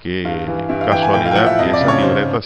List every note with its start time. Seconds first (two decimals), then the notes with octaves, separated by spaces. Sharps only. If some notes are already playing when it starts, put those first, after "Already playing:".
0.25 G2 F5
0.47 E3
0.69 G2 E5
0.81 F5
0.91 E3 G5
1.02 G#5
1.14 A2 G5
1.26 F5
1.31 G5
1.35 F3 F#5
1.47 E5
1.59 F2 D#5
1.73 D5
1.81 C#3
1.88 C#5
2.02 G#2 C5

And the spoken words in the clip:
qué casualidad que esas libretas